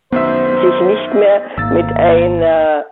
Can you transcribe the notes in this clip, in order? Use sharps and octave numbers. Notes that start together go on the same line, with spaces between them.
F#2 D#3 B3 C5 E5
G#1 A#3 E6 A6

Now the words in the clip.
sich nicht mehr mit einer